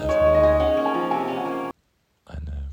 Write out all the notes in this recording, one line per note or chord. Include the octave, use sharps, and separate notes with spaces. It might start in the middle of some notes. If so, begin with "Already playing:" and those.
Already playing: D#4 G#4
G#3 C#5
G#3
D#5
G#4
C#4 F#5
A#3
G#5
F3
C3 G#5
C#4
F#5
A#3